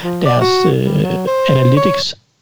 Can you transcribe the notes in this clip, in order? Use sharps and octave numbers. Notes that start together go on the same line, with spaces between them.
F3
D5
F#4
G3
F#3
C5
C#5